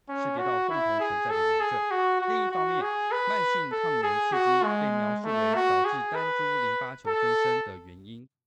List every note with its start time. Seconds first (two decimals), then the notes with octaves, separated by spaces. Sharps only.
0.09 C#4
0.39 F#4
0.70 E4
1.00 G#4
1.30 A4
1.61 G#4
1.91 F#4
2.21 F#4
2.51 F#4
2.82 G#4
3.12 B4
3.72 A4
4.03 G#4
4.33 F#4
4.64 G#3
5.24 A3
5.55 F#4
5.85 G#4
6.15 B4
7.07 A4